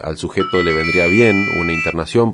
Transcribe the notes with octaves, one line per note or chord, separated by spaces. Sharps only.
E6
B6
C#7
D7
E7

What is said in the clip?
al sujeto le vendría bien una internación